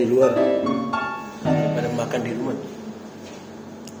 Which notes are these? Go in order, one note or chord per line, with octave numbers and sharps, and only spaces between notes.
D5 A5 D#6
C4 D#4 E4 G4 D5 E5
A#2 C#3 C#6
G#5 A5 C#6 F6
D#3 D#4 D5 F#5 A5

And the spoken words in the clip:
di luar daripada makan di rumah.